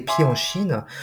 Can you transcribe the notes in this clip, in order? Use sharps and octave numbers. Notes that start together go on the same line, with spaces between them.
E5 G#5 C6 D6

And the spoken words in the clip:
pieds en Chine,